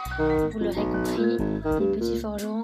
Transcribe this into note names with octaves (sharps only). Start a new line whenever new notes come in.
D#3
F2
B1
A#2
G#1
D#3
G2
A#2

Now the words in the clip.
Vous l'aurez compris, les petits forgerons